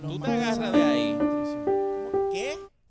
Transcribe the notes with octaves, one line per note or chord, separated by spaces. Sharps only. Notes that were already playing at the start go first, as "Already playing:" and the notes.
Already playing: D3
A#3
D4
D4
G4
G4